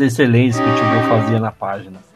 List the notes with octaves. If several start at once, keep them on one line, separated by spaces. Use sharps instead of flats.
C#4 D#4 G4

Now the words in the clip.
excelentes que o Tio Bill fazia na página.